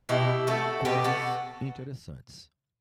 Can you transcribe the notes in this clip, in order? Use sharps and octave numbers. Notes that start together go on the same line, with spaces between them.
B2 E4 G4
A3 F#4 A4
B2 G4 B4
F#4 A4